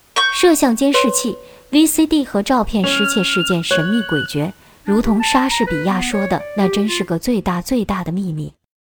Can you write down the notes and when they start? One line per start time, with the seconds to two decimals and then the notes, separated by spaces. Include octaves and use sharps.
0.16 C#6 G6
0.94 B4 C#5 C6
2.84 C#4 F6
3.71 C#5 F#6
4.86 D4
5.04 G4
5.20 A5
5.51 A#5
5.67 B4
5.90 B3
6.13 C#5
6.39 D5
6.60 G4
6.87 F4